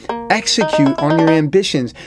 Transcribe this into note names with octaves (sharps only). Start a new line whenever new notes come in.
A#3
D#4
D#4
E4
E4
D#4
D4
D#4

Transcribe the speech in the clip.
Execute on your ambitions.